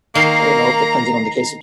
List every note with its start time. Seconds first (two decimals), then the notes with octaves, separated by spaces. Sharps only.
0.15 D#3 A#3 A#5 C7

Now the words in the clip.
I don't know, depending on the case, of